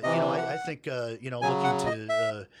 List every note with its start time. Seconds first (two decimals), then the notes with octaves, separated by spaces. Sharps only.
0.03 C3 E3 D#5
0.38 F#5
1.41 C#3 F#3 G#5
1.64 F#5
1.86 D#5
2.09 E5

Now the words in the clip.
You know, I, I think uh, you know looking to uh,